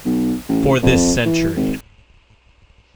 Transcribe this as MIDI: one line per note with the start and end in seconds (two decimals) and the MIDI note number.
0.05 0.35 35
0.49 0.72 33
0.83 1.13 41
1.25 1.50 52
1.56 1.72 32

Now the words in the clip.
for this century?